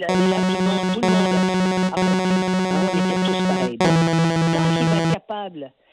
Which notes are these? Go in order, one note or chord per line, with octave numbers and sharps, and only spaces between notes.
F#3
F#3
F#3
F#3
E3